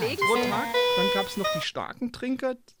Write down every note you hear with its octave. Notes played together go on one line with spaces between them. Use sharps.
C6
B3
A#3
B4
D#5